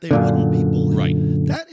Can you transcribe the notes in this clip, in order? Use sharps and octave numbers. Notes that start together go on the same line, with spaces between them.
F#2 A#2 D3